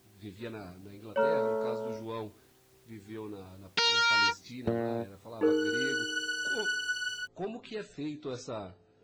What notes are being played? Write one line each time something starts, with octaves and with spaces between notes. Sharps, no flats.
A3 C#5 A#5 F6
A#4
A#2
D#4 G#4 A#4 F#6